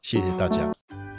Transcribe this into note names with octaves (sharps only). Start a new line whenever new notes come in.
F#3
A3